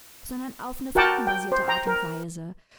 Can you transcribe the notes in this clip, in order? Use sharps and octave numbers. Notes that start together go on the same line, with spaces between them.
F#4 A#4 F#5 G5 A5 D6
G5
C5
G5 A#5
A#4